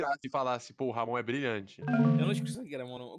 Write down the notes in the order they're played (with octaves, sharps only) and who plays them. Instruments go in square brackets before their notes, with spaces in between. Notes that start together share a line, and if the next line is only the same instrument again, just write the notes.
[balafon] D3
B3
A#3
D3
E3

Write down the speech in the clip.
virasse e falasse, pô, o Ramon é brilhante. Eu não te crucificaria, Mauro.